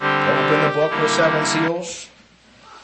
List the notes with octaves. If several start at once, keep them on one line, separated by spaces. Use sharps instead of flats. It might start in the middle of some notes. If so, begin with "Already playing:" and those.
Already playing: D3 G3 C4 G4
G4
D3 G3 A#3 E4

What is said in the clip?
to open the book with seven seals?